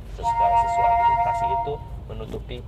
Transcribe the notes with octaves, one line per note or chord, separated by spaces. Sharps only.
F5 A#5